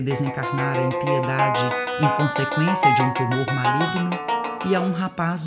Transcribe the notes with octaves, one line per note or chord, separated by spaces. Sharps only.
B2
B2
F4
B2
F3
F3
F3
F3
G#3
B3
B3
B3
G#3
D4
D4
D4
F#3
G#4
F#3
F#3
F#4
F#4
G#3
F#4
D3
D3
A#3
D3
D3
B3